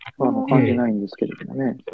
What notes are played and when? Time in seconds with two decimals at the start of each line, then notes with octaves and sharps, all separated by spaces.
0.19 C#4
0.33 C4
0.47 C#4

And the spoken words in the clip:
あの感じないんですけれどもね、